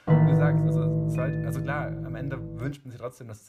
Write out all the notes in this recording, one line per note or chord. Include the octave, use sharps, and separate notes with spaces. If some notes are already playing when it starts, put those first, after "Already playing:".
A1 D#3 A3 A#3 B4 A6
A6 D#7